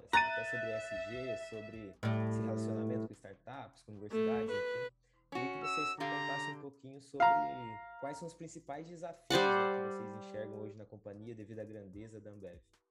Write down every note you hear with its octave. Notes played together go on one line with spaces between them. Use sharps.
E5 A#5 F#6 A6 D#7
A2 G3
A3
B4
C#4 F#4
E6
D3 G4 F5 A#5
F5 A#5
G3 C5 D5 F#5